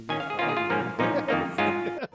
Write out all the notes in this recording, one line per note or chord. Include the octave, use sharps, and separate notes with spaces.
D#3 C#4 G#5
F5
G#4
D#3 A#3 C#4 F4
G#4
F4
G#2 F3 A#3 C#4
A#2 F3 C#4 D#4
F2 D#3 A#3 D#4
G#2 G#3 C#4 F4